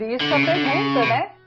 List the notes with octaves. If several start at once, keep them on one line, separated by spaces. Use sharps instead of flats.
D3
C#3
D3
D3
C#3
B2